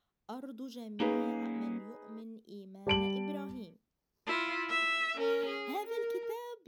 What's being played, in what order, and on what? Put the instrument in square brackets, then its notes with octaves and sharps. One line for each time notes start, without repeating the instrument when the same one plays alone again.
[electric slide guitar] A#3 C#4 F5 [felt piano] D#4 G#4 B4
[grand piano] G3 A5 D7 F#7
[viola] E4 F4
E5
C#4 A#4
G#4
A#4